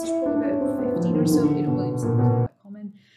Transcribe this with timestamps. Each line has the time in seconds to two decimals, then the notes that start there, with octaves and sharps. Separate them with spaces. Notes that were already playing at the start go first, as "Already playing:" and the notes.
Already playing: E4
0.26 D4
0.43 C#4
0.60 C4
0.79 B3
0.96 F3
1.13 D#3
1.28 D#3
1.32 D3
1.67 B2
2.02 A#2
2.19 B2